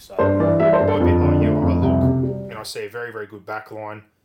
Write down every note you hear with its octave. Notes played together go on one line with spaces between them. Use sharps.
G2 C5
E3 D5
G3 E5
C5
G2
A4
F2 F4
D3
A3
F2
C2
C3
G3